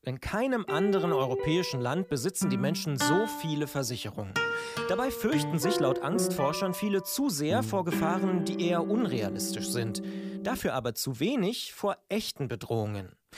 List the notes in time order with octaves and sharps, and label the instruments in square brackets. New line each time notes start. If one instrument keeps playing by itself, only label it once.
[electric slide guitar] G4
B4
G3
[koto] D4
A#4
A#3
D3
[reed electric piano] F4 F#4 B4
F3 F#3
D5 B5
A2
[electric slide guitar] F#3 G3 E4 G4